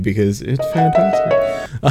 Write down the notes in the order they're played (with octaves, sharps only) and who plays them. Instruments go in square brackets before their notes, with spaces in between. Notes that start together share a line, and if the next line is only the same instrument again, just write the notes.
[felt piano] D#5
F#5
E5
D#5
C#5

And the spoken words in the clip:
because it's fantastic.